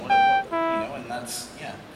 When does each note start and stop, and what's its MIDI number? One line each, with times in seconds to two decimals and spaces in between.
0.10 0.39 79
0.52 0.82 64